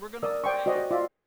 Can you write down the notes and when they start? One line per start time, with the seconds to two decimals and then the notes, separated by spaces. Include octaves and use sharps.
0.23 A#4 D5 D#6 E6
0.44 D5 G5 C6 C#6
0.66 F#4 C5 D5 D#5 G5
0.91 F4 D5 E5